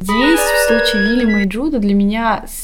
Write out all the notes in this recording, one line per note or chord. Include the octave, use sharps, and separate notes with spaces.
G#4 B5
B4 A#5
D5 G#5
A#5
B4
A#4 G#6
B6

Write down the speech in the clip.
Здесь, в случае Вильяма и Джуда, для меня